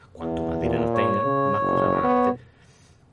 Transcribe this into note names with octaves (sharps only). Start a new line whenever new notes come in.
E2
A#2
C#5
C#3
F#1
B3